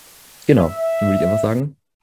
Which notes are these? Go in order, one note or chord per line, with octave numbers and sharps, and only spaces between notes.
E5